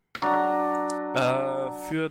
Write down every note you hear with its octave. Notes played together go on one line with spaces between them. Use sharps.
F#3 D4 A#5